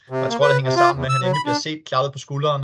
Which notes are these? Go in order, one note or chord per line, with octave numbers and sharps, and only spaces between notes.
C3
A#3
B4
C3
F4
E2
E6
F#3
B5
D4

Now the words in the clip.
Og jeg tror, det hænger sammen med, at han endelig bliver set klappet på skulderen,